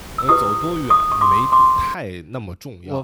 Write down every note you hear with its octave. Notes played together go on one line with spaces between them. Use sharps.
E6
E4 G4 B4 C#6 D#6
C#6 D#6
C#6
C6 D6
C6 D6